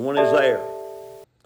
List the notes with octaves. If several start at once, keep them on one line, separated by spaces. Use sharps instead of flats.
G4 A4 D5 E5 A5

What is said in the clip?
one is there.